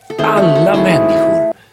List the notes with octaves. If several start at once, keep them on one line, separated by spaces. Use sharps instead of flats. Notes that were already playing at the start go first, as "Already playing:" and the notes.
A4
D#3 A3 C4 G#4 C5
F#4 A4
F#4 A4
D#3 A3 C4 E4 G#4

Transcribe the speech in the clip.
Alla människor